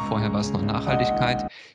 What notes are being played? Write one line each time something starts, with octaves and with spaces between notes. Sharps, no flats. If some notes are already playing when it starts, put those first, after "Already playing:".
Already playing: C#2 A#5 C#6
G#3
C#3
C#2
A#1 D#5 F#5
D#3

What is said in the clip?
Vorher war es noch Nachhaltigkeit.